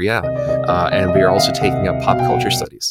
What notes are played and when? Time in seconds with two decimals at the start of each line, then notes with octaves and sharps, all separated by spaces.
0.22 C2 D#5
0.35 D5
0.46 C2 D#5
0.68 C3 D#5
0.92 C3 D#5
1.08 D#5
1.14 C3 E5
1.27 F#5
1.38 C3 F5
1.61 C2 F#5
1.83 C2
2.07 B2 F5
2.19 G5
2.29 F#3 F#5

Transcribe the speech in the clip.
Yeah. Uh, and but you're also taking up pop culture studies.